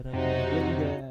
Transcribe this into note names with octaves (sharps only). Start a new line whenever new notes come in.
F2 C3 F#3 D#4 F#4 C5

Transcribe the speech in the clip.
raga IWK. gua juga